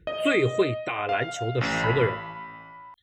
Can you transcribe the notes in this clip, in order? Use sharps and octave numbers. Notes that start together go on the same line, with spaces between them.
D#5
F5
A1
B5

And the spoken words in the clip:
最会打篮球的十个人，